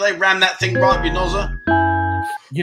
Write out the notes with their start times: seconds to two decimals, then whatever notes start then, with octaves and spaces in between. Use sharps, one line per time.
0.61 A#2
0.75 C4 G#6
0.91 F1 D#2
1.67 F#2 E4 G#5 G6